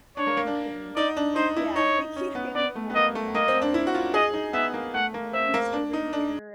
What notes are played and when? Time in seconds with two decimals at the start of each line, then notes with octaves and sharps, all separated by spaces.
0.17 D4 C#5
0.27 A#3
0.37 A#3
0.47 D4
0.96 D#4 D5
1.17 D4
1.36 D#4 C5
1.56 E4
1.76 D#4 C#5
2.16 C#4
2.35 B3
2.55 B3 D5
2.75 A3
2.90 B3
2.95 A#3 D#5
3.15 A3
3.34 A#3 D#5
3.48 C4
3.62 D4
3.74 E4
3.87 F#4
3.95 F4
4.14 G#4 D#5
4.34 D#4
4.53 B3 E5
4.73 A#3
4.94 A3 F#5
5.14 A#3
5.33 C4 E5
5.54 A#3
5.73 D4
5.93 D#4
6.13 D4